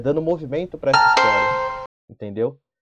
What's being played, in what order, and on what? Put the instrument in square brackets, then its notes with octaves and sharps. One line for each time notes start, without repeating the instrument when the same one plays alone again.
[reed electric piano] G5 A5 A#5 [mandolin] F6
[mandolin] C5